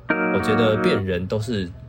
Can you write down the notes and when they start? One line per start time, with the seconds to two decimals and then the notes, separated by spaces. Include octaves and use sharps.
0.10 F#3 A#3 D#4 A#4
0.39 F#3 A#3 D#4 F#4
0.69 F#3 A#3 D#4